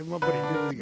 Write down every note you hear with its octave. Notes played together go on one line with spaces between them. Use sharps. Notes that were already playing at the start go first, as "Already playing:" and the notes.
D3 B4
D4
A#4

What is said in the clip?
és molt perit, jo t'ho dic.